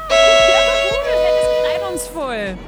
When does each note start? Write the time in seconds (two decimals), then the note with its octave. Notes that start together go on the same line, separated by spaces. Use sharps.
0.10 C#5 E5
1.05 B4 D#5